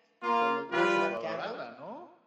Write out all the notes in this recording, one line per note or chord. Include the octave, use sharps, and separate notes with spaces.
A#3 F4
G3 F4 G4 B4